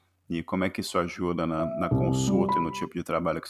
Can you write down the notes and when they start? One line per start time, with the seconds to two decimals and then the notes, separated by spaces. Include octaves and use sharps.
1.59 E5
1.91 C2
2.27 G3
2.49 B5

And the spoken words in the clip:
e como é que isso ajuda na, na consulta e no tipo de trabalho que